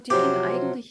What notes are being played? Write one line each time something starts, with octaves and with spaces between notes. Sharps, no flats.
C3 F3 F#3 G4